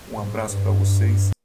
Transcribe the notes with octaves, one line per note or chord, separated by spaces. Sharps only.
G#2
G2